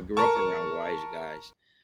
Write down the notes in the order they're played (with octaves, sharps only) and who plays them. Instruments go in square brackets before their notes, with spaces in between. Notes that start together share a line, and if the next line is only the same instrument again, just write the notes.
[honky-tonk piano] A#4 A5 C#6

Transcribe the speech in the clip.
grew up around wise guys.